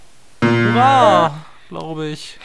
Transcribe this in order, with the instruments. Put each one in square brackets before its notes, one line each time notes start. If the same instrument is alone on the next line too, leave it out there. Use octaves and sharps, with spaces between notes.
[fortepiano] A#2
[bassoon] D#4